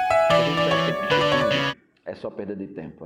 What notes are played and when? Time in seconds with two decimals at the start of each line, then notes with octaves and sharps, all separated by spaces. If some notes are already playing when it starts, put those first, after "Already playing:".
Already playing: F#5 G#5
0.10 E5
0.30 E3 D5
0.57 D5
0.71 C#5
1.11 D3 B4
1.21 D5
1.32 C#5
1.41 D5
1.51 C#3